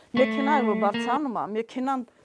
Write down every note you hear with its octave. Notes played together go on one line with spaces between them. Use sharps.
A3
A#3